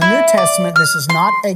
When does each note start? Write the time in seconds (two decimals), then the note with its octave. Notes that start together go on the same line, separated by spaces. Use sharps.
0.01 E4
0.38 D5
0.76 F6
1.10 C6